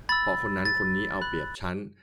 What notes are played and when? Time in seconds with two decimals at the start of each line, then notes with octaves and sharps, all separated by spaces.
0.09 B5 E6 A6
0.65 A6
1.22 B5 F#6